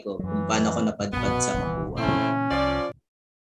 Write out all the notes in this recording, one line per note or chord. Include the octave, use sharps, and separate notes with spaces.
F#2 E3 F#3
A#1 F#2 B2 B3
D#1 C2 A#2 E3
A#2 C#3 E3 A3 C4 C#4 E4
C2 F3 D5